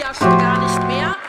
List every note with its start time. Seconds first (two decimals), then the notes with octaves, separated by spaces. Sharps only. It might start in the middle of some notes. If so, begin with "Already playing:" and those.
0.21 A2 F3 F#4 G4 C5